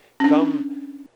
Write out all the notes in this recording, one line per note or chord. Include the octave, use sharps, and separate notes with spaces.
C#4 D4